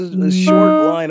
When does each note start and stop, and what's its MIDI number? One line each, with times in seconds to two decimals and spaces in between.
0.13 0.71 54
0.47 0.90 63